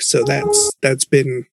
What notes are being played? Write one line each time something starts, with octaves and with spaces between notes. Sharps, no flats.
G#4
G#4